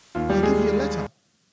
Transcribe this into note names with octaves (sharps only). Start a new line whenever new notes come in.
D#2 F4
G3 G4
G#3 G#4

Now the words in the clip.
I'll give you a letter.